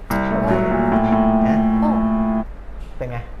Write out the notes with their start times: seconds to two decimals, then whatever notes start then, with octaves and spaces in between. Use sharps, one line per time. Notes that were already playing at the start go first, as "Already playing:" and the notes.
0.10 C2
0.31 A3
0.51 F#3
0.71 A#2
0.92 A2
1.12 A2